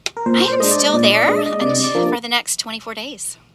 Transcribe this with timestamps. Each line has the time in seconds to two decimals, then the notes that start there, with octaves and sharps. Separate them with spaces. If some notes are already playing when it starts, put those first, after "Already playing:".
0.17 A#4
0.26 A#2 C5
0.48 C5
0.60 G#3 D4 D#5
0.71 D5
0.94 A#2 D5
1.04 D#5
1.15 D5
1.27 G#3 D4 D#5
1.46 D#5
1.61 C3 D5
1.84 D5
1.95 F3 A#3 D4